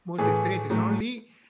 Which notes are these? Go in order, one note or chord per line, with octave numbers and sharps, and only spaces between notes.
A2 E3 A3 G#4
A2 F#3 A3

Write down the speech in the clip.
Molti esperimenti sono lì.